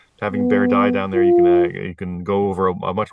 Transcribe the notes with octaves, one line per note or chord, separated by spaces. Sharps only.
B3
F4